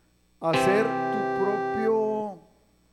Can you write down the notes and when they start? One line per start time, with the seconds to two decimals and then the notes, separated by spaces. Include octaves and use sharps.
0.53 C3 E3 C4 G4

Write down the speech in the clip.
a ser tu propio,